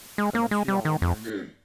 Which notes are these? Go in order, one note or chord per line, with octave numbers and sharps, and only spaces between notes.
G#3
A#3
G#3
G3
D#3
F2